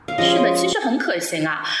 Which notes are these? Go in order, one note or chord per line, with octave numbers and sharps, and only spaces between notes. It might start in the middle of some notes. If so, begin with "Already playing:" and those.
F5
F3 G#3 C#4 D#5